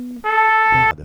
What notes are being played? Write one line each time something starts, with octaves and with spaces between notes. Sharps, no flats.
A4